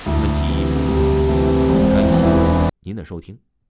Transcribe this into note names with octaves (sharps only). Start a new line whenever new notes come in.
D2 E4
C3 E3
D2 G3
C3 E3 A3
E1 C4
E4
E2 E3
E4
D4